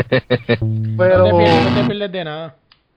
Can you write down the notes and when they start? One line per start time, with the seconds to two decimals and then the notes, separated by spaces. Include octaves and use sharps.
0.62 A2
1.16 G2
1.47 D#2 B2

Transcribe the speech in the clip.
pero No te pierdes, no te pierdes de nada.